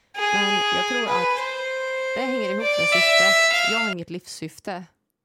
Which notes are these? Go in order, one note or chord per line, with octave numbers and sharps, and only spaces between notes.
G#4
B4
C5
D5
E5
F5